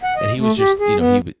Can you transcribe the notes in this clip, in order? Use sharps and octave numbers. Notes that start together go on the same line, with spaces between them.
F#5
D#5
A3
G4
G#4
B3